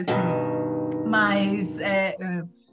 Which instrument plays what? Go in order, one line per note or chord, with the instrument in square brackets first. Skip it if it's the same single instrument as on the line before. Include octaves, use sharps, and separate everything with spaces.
[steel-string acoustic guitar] G2 B2 D#3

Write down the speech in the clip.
Assim, mas. É, é